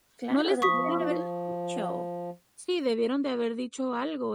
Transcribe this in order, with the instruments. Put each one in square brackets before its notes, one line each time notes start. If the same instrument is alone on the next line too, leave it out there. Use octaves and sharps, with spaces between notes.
[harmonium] F3 [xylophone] C#6 D#6 B6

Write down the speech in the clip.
no les debieron haber dicho. Sí, debieron de haber dicho algo.